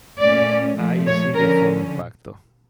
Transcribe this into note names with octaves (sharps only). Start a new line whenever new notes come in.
A#2 A3 C#4 D5
A#2 F3 A3
C#5
D3 F3 C#4 A#4